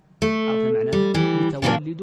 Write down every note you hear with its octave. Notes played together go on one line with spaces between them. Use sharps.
A3
G3
E3 G3
A#2 C#3 E3 F#3 A#3 D4